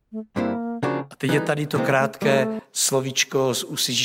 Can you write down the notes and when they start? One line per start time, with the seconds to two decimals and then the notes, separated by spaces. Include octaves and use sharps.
0.12 A3
0.36 G2 D3 G3 A#3 C4 E4
0.83 C#3 F3 A#3 D4 F#4
1.29 E3 G3 B3 D#4
1.75 C3 E3 G#3 A#3 C4
1.99 A3
2.22 G3 A3 A#3 D#4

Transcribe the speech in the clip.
A teď je tady to krátké slovíčko z úst